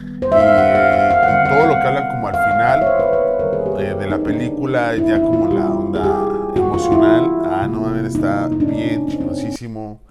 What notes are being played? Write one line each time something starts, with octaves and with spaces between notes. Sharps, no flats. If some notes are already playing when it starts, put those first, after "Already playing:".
Already playing: D#3 G3 B3
C5
E5
F5
F#5
F5
F5
F5
F#5
D3 G3 C4 F5
F5
F#5
F5
F5
E5
C#5
C5
B4
B4
C3 D#3 G3 A#4
G#4
G4
G4
D#4
D4
E4
E4
F4
A#2 G3 C4 G4
G#4
G4
F#4
F4
E4
C3 F3 A#3
D#4
D#4
D4
C#4
C4
C#4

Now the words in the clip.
Y, y todo lo que hablan como al final eh, de la película, ya como la onda emocional. Ah, no mames, está bien chingoncísimo.